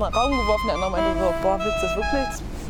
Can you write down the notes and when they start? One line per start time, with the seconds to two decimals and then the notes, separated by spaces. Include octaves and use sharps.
0.13 D#6
0.32 C6
0.57 C6
0.75 D6
0.96 E4
1.15 E4
1.59 E5
2.01 G#5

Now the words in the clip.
den Raum geworfen, der andere meinte so, boah, willst du das wirklich? Das